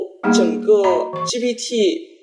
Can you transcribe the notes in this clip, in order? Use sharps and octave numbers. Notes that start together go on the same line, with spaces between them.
G3 A#3 B3 D#4 G4 G#4
F#4 D#5 A#5 B5
E3 C#6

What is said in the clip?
整个 GPT。